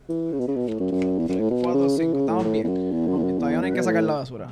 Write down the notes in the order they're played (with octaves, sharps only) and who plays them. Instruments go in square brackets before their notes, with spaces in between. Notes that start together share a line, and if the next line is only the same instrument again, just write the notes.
[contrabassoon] E3
C#3
B2
C#3
B2
A2
F#2
F#2
E2
F#2
A2
B2
C#3
E3
C#3
A2
A2
E2
F#2
E2
F#2
E2
F#2
E2
F#2
B2
A2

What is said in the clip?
3, 4, 5. Estamos bien. Estamos bien. Todavía no hay que sacar la basura.